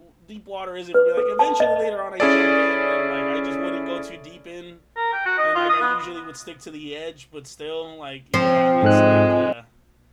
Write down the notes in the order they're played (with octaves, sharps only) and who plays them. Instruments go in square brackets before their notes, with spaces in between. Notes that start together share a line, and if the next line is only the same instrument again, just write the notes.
[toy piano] B4
A4
A5
D#5
[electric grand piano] C#4 E4 G#4 A4 D5
[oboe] A#4
G5
F#4
D#5
F4
D#6
B3
[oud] F3 C4
[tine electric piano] G#2 A4 F#6 [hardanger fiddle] G#3